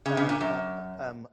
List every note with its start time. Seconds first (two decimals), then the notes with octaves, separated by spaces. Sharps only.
0.06 C#3
0.17 C#3
0.29 A#2
0.41 F#2